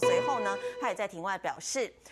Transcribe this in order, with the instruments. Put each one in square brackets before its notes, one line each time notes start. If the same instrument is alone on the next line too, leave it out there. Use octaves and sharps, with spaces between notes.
[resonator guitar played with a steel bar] B4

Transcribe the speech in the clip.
随后呢，他也在庭外表示，